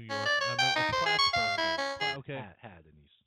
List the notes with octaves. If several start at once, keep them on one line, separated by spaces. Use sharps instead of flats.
C#4
D5
C#5
G5
D#4
C5
G#4
C#6
F5
E4
C#4
G#4